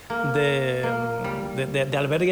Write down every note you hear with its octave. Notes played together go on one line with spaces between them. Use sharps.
A#3
A#3
G3